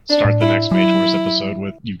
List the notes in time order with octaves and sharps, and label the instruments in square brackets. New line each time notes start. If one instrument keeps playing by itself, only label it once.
[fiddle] D4
[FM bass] A2
[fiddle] E4
[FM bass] F#3 [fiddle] E4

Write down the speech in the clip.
start the next Mage Wars episode with "You've